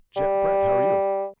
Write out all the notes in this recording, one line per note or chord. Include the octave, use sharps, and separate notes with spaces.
G3